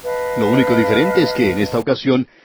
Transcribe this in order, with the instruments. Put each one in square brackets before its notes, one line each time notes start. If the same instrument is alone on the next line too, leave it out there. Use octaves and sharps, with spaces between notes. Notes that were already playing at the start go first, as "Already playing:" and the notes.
[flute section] B4 D#5 F5 A5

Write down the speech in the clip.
Lo único diferente es que en esta ocasión